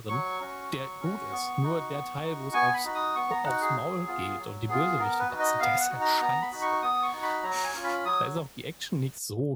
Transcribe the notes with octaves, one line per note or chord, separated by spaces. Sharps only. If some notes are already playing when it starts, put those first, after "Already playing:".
F#3 C#6
C#4 F#4
F#3
C#4 F#4
B3
D#4 F#4
B3
D#4 F#4
B3 G#5
B5
D#4 F#4
D#6
B3 C#6
A#5
D#4 F#4 F#5
G#4
F#3
B3 F4
F#3
B3 F4 G#4
B3 A#4
B4
D#4 F#4
D#5
B3 F5
F#5
D#4 F#4
A#5
B3 A#5
B5
D#4 F#4
C#6
B3 D#6
C#6
D#4 F#4
B5
F#3 A#5
G#5
C#4 F4
B5
F#3 D#6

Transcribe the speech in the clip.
drin, der gut ist. Nur der Teil, wo es aufs, aufs Maul geht und die Bösewichte da sind, der ist halt scheiße. Da ist auch die Action nicht so